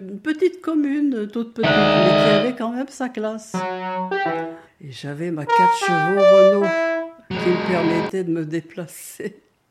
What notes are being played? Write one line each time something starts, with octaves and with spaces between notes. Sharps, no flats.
D#3 G#3 D5 E5 F#5
F#3
G4
E3
A#4
G4
D5
E4
F#3 G#3